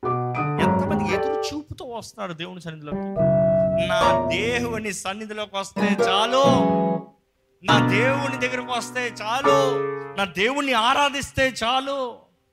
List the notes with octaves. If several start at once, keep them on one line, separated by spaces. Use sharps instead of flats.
B2 D6
D3 D#6 D7
G#1 F#2 A#5
D#2 G#2
G4 A4 D5
G3
B1 F#2 C#3 E4 E5
A1 E2 A#2 C#5 D5 A#5
G3 G#3 G#4
G4 A#4 C#5 F5
E3 F#3 G#3 C#4 G#4 C#5
B2 D3 A#3 C#6 E6
C#3 G#4 A4 A5 D6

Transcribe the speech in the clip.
ఎంతమంది ఎదురు చూపుతో వస్తున్నారు దేవుని సన్నిధిలోకి? నా దేవుని సన్నిధిలోకి వస్తే చాలు. నా దేవుని దగ్గరకు వస్తే చాలు. నా దేవుణ్ణి ఆరాధిస్తే చాలు.